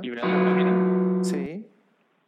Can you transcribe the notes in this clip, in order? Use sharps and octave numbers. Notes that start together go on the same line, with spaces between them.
F#3 F4 B4 D#5